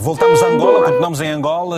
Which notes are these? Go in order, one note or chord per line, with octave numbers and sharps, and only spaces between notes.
A#4
B4